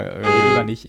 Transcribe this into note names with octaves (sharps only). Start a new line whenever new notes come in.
G#4